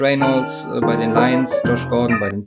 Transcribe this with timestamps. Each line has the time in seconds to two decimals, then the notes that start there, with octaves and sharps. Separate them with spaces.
0.20 D#3 C#4 A5 F6 D7 F#7
0.82 D#3 G#3 F4 A4 A#4
1.14 E3 D4 E4 A#4 B4
1.51 C#5 D5
1.64 F1 F3 G6
2.08 D#6 A6 A#6 D7 E7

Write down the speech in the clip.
Reynolds äh, bei den Lions, Josh Gordon bei den